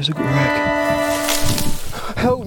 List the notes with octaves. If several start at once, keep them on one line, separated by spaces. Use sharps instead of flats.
B3 D4 D#5 E5 B5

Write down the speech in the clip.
Zagorak. Help